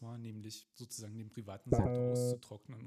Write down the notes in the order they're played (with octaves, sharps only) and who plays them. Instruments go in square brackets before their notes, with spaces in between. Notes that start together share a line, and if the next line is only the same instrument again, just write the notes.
[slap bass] A#2
F#2
B2